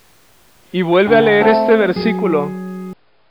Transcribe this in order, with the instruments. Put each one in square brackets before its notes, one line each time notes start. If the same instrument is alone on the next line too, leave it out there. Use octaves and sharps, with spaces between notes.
[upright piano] D2
A3 C4 A4
[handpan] F#3 [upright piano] G#4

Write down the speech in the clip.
Y vuelve a leer este versículo